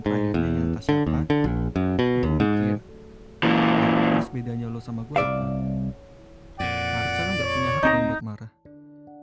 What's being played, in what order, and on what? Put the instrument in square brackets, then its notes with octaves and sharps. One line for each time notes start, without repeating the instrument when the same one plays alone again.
[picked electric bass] G#2
E2
D3
D#2
D3
A#1
F#2
B2
D#2
G#2
[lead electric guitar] A#2 E3
[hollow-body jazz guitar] C2 G#2 D5 E5 F5
[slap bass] F2 A#2 [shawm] D5 [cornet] F#5
[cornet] C#5
[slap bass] D2 C4 [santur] D#4 A#5